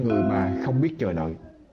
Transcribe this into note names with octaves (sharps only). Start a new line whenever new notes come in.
C4 E4 F#4 E5 F5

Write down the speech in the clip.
người mà không biết chờ đợi.